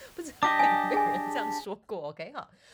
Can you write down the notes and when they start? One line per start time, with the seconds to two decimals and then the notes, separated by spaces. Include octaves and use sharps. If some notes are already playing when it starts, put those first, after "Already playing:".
0.43 D4 G4 D#5 D6
0.59 D5 G#5
0.94 G#4 G#5